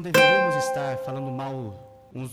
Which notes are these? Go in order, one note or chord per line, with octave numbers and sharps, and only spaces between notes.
C5 G5